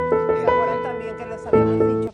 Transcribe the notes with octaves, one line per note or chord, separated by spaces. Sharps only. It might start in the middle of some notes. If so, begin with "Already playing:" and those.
Already playing: E2 B4
A4
A4
B4
A2 E3 A4
A4